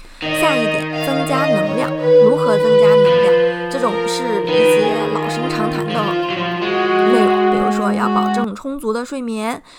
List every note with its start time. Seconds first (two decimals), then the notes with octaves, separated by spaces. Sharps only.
0.22 D#3 D#5
0.94 F5
1.29 D#5
1.65 C#5
2.01 B4
2.36 B4
3.07 F3
3.77 A#4
4.48 D#3 B4
4.84 G#4
5.20 F4
5.90 F3 F4
6.30 F#3
6.37 F3
6.61 G#3 F#4
8.03 F#4